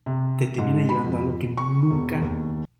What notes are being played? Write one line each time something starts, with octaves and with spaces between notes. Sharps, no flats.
C3
G#2
B5
F2
C#6
E1
D#2